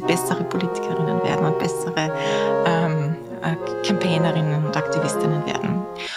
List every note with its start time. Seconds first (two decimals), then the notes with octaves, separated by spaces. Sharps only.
0.01 C3 D#4 F#4
0.18 C3
0.27 F4 G#4
0.36 C3
0.52 F3 F#4 A#4
0.70 G#3
0.86 C3
1.05 F#3
1.21 D#3
1.39 C3
1.55 D#3
1.72 D#3
1.90 D#3
2.07 C#3 A#4 C#5
2.23 G#3
2.41 C#3
2.58 G#3
2.75 C#3
2.92 C#3
3.09 A#2
3.26 F#3
3.44 A#2
3.50 C#5
3.60 A#2 G#4 C5
3.77 A#2
3.95 F#3
4.12 G#3
4.29 C#3
4.47 C#3
4.63 C#3 G#4 C5
4.76 A#4 C#5
4.80 C#3
4.89 A#4 C#5
4.97 G#3 G#4 C5
5.14 F3 F4 G#4
5.32 G#3
5.49 C3
5.66 G#3
5.83 F3